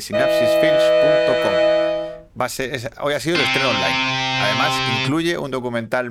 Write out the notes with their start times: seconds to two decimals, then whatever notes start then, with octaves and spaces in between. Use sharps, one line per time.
0.13 E3 D#5
3.35 C3 C4